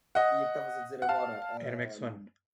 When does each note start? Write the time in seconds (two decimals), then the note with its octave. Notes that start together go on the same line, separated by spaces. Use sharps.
0.15 D#5 F#5
1.02 F#5
1.09 F5 A5